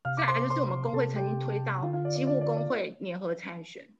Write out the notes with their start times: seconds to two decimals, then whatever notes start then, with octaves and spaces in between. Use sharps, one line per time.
0.05 C3 F5 F6
0.17 D6
0.28 C5 C6
0.50 C5 C6
0.93 C3 A4 A5
1.15 G4 G5
1.82 D3 F4 F5
1.93 F4 F5
2.05 D5
2.15 D5
2.27 D5
2.41 D5
2.57 D5